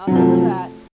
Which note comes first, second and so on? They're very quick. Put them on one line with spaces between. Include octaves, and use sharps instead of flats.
F#3 C3 F3 A3